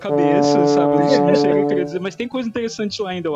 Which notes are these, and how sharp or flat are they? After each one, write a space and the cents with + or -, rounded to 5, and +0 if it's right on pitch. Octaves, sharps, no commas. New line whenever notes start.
D3 -25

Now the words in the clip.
cabeça, sabe? Não, não sei o que eu queria dizer, mas tem coisa interessante lá ainda, eu